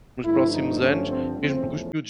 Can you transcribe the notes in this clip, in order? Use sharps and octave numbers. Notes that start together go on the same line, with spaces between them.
G2 D3 F3 A3 E4
D#4
C#4
C4
E2 C#3 F3 A3 C4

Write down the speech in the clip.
nos próximos anos, mesmo porque os miúdos